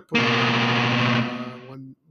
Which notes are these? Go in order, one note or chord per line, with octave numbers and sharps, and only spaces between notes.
B2 A#3